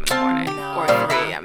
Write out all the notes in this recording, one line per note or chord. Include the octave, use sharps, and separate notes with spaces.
C4 F5 A5
G4
A#2 F3 G3 A#3
E4 A4 B4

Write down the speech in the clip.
in the morning or 3 a.m.